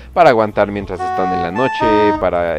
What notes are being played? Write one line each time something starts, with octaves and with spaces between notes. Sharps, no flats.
F#4
A5
D#4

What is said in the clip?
para aguantar mientras están en la noche, para,